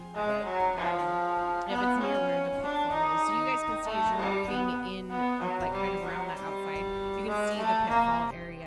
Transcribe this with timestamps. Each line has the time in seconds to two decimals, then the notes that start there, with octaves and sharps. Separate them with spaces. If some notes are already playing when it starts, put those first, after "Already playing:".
0.15 G#3
0.45 F#3
0.76 F3
1.69 B3
2.00 C#4
2.63 D4
2.93 D#4
3.86 A3
4.17 G3
4.48 B3
5.10 B3
5.41 F#3
5.72 G3
6.03 F#3
6.34 G3
7.27 G#3
7.58 A3
7.89 A#3